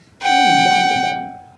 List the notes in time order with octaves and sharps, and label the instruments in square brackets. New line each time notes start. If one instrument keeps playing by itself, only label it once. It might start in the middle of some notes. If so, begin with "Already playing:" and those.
[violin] F#5 G5